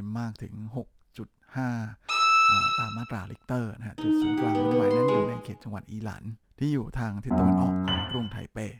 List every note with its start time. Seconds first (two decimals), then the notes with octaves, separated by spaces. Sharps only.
2.09 E6
3.98 D#4
4.22 F#5
4.37 G4
4.55 B3
4.71 B3
4.91 C6
5.08 G#3
7.31 F#2
7.88 F#7